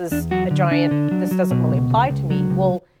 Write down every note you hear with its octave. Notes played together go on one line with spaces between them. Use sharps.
E2 D4
F#3 F#4
D3
D3 D4
D3
F#3
F#3
B2
C#2
C#2
C#2
F#3
C#2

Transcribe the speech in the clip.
is a giant, this doesn't really apply to me, well,